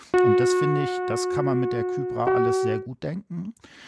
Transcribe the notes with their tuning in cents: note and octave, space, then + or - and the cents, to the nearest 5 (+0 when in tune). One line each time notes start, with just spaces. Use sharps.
F#4 -30
F#4 +35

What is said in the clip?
Und das finde ich, das kann man mit der Kybra alles sehr gut denken.